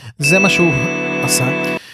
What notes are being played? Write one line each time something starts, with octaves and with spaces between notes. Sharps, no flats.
D3 F#3 B3 E4 E7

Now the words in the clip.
זה מה שהוא עשה.